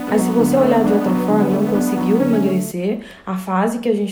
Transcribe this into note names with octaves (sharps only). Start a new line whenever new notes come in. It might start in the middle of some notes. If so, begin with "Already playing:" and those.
Already playing: B3 D4
F#3
D3
A3
D4
F#3
D3
A3
D4
F#3
D3 C#4
A3